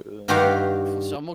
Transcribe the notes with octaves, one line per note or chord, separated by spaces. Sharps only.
G2 D#3 D#4 F#4 G4 F5